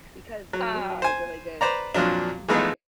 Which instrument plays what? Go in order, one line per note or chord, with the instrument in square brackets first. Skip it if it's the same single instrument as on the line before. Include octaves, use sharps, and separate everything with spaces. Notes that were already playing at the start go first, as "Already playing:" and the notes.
[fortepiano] F#3
C5 G#5
B4 C5 D5 A#5
F2 A#2 F3 F#3 D4
E3 F3 G#3 A3 B3 D#4